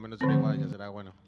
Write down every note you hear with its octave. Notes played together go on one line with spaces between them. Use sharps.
D3 D#3 F3 A3 C4